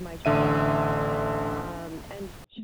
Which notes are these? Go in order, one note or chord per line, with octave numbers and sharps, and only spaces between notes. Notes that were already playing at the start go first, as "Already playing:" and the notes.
A1 D3 E5 D#7